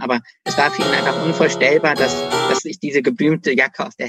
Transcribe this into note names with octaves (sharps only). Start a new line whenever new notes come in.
G4 D#5
C#3 E3 F3 G#5 A#5
E2 C#5 G#5
D4 E4 G4 A#4